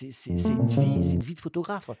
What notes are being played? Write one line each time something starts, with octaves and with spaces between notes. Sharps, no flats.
F2
A3
A#2
C#3
F2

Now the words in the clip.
une vie, c'est une vie de photographe.